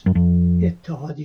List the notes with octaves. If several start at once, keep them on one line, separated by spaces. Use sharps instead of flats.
F#2
F2